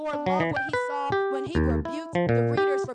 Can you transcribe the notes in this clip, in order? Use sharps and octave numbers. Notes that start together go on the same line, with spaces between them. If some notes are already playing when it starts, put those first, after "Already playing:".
D4
F#3
E3
G5
B4
G4
D#2
E4
F3
A#2
G4